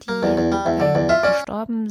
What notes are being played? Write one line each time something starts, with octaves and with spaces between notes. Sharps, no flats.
A#3
E2 D5
E2
G3
E2 E5
D3 D5
E2 D5
F4 E5
C#4 D5